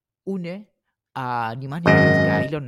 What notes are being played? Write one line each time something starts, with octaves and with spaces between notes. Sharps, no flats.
G#1 F#2 D#5